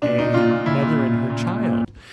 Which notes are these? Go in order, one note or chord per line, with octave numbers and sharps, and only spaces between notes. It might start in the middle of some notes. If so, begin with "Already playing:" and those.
A#2 D4
A#2 D#4
A#2 F4
A#2
A#2 E4
A#2
A#2
A#2
A#2
A#2
A#2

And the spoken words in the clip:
a mother and her child,